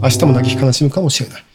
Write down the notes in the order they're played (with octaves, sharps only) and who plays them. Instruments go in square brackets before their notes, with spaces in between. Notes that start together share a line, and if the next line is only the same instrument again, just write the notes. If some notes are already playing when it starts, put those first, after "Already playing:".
Already playing: [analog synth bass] G#2
[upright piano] B2
C3
C3
B2